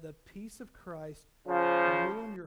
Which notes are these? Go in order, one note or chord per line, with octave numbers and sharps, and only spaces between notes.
C#3 F3